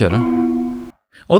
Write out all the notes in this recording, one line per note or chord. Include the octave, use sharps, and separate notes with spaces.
F4
B3
E4
B3